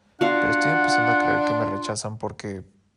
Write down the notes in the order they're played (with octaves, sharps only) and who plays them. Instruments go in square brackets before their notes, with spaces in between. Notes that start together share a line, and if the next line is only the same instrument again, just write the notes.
[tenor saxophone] D4 [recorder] F4 [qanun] F#4 F5 [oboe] F#5